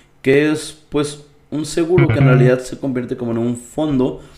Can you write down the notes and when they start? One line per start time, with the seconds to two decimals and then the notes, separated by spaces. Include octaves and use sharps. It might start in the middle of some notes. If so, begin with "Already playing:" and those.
1.98 C#3
2.09 A2
2.20 C#3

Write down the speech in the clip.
Que es pues un seguro que en realidad se convierte como en un fondo